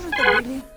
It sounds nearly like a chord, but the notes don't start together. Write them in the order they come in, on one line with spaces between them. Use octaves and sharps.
G#5 C6 B4 F#5 G#4